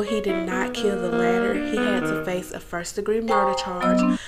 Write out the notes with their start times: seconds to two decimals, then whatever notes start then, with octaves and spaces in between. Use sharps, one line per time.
0.07 C#5
0.28 E4
0.51 B3
0.76 A#3
1.12 A#3
1.53 D4
1.77 B3
2.01 D#3
3.28 C5 G5 G#5 A#5 C#6 D#6
3.81 F#3 B3 D#5 E6
3.99 C4 D4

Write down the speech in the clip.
he did not kill the latter, he had to face a first degree murder charge